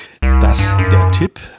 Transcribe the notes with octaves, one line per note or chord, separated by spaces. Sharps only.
C2
G2
F#2